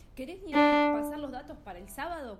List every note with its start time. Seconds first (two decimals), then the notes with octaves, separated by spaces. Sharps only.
0.54 D4